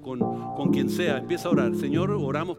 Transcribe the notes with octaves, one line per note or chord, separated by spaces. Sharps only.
A#1
G#2 F3
A#1
G#2 F3
G1